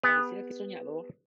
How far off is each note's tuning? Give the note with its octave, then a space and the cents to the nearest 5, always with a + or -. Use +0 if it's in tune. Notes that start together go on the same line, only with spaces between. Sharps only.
B3 +0 G4 +45